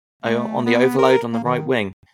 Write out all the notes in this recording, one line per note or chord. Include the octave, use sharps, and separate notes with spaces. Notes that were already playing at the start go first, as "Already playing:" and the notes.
A3
B3
A#4
A#3
D#3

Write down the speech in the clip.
uh, on the overload on the right wing.